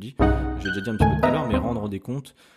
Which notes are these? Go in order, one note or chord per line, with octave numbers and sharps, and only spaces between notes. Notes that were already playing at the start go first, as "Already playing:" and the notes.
B1 G2 C#3 D#4 F#5
F#6 G6
C#2 G#2 D#3 A3 G#5
B3 B4 D#5 E5 A#5
D#2 C4